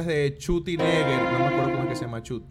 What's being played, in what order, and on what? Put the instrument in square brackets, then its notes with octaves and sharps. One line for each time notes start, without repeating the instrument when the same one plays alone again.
[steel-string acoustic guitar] D#3 C4 E4 [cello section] F4